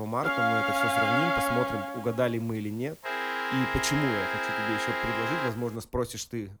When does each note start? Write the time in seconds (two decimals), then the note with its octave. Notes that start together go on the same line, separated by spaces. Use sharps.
0.24 C#4 F5
3.04 C4 E4 G#4 A#4 C5